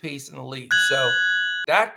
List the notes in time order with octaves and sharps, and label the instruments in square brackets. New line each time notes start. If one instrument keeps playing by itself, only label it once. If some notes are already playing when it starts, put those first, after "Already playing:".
[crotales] F#6 G#6 F#7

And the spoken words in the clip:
pace in the league. So that